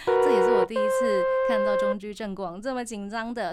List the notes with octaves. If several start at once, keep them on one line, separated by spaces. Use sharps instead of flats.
F#4 A#4 B4
C5